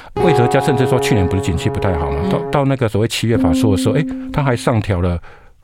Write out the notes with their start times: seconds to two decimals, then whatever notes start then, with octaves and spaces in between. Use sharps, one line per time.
0.17 C#3 F#4 G#4
1.54 C#3
3.35 C4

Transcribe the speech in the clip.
魏哲家甚至说去年不是景气不太好嘛，到到那个所谓七月法说的时候，哎，他还上调了。